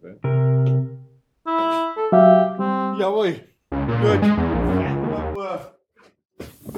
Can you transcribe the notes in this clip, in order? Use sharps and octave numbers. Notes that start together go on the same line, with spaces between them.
C3 A#4
E4
A4
F#3 G4 E5 F5
G3 C4
C#2
A#2
G2
G#3
E2
A#1
F#2
C#2
D#2
D#2